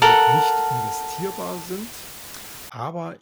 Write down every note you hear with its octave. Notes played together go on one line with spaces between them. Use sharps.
A4 A#4 F#5